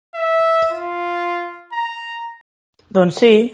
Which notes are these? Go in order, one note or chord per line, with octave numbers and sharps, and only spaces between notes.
E5
F4
A#5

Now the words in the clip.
Doncs sí,